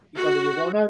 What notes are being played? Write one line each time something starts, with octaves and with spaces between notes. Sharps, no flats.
F#4